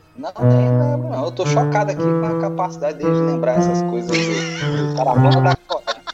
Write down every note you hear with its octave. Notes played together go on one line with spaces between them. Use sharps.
B2
D3
E3
E3
F3
E3
D3
C3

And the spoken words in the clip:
Não, nem lembro, não. Eu tô chocado aqui com a capacidade deles de lembrar essas coisas aí do, do Caravana da Coragem.